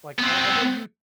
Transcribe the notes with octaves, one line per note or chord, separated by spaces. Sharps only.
B3 C4